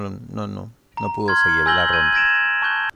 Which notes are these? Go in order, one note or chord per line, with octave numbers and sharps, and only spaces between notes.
A#5
C6 F6 G#6
G#5 E6 G6 A#6 F#7 G7
G6 G#6 D#7
G#6 A#6 D7 E7
A5 C#6 F#6 G6 G7